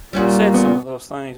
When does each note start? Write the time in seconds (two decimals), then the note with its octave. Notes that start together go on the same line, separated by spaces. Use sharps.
0.13 A#2 G3 C#4 F#4
0.54 B3